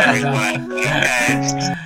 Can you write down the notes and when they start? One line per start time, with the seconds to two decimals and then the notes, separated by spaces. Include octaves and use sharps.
0.04 B3 G#4
0.36 E4
0.67 F#4
0.87 D#5
1.08 F#5
1.28 C#3